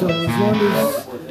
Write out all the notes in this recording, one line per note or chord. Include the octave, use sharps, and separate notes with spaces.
E5
A#2
A3 B4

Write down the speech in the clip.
So as long as